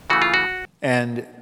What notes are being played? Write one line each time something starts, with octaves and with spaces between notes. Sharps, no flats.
C#3 E3 A3 F#4
F4
F#4